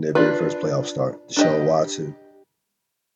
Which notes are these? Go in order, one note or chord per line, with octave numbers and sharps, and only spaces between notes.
D4 F4 B4
D4 G4 D#5